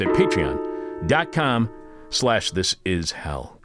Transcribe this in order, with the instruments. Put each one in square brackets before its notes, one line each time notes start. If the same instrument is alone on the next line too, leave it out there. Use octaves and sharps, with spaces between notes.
[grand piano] D#4 A4 [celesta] F4 F#4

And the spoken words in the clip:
at patreon.com slash this is hell.